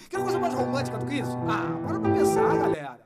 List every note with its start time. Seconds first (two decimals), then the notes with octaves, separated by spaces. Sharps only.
0.15 B2 G4
0.36 B2
0.57 B2
0.78 B2
0.99 B2
1.21 B2
1.41 E3
1.62 E3
1.83 A2
2.04 A2 G4
2.19 G4
2.26 E3
2.36 A4
2.46 E3
2.52 G4